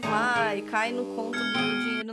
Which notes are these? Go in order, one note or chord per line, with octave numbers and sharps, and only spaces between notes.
D2 G#3 D#4
G#2 G#4 A#4
G2
E1 F6 G#6 C#7
B2 C4 G#4 D7